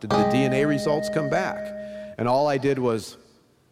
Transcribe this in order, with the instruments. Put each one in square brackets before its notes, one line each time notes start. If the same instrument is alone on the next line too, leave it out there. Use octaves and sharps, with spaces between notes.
[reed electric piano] C2 G#3 [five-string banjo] G4 G#4 [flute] D#5